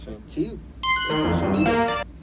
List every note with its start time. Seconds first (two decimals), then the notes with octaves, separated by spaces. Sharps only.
0.83 C6
0.96 F#6
1.10 D#3
1.24 F2
1.42 G2
1.54 E6
1.66 A#3
1.88 D5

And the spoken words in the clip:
Sí. El consumir